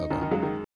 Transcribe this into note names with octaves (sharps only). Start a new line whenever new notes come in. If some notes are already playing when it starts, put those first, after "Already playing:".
Already playing: D#4
F#2 D#3
D#3
C#3 F#3 G#3
D#3